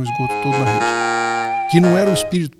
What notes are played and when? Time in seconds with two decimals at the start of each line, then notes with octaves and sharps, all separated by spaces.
0.06 G#5
0.29 G#2
0.51 G#2
0.66 G#2
0.80 A#2
0.95 G#5
1.00 G5
1.82 A#2 D#5
2.05 G#2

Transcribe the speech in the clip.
o esgoto todo na rede. Que não era o espírito